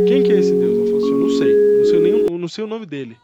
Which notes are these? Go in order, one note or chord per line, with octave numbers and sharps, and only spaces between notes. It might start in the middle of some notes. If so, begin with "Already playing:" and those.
Already playing: F#3 G#4
C#4 F#4
A#3
C#4 F4
G#3 G#4
D#4 F#4